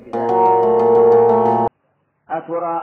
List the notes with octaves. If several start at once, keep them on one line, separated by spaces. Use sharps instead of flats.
A#2
F#3
A#2
A3
A#2
F#3
A#2
A3
A#2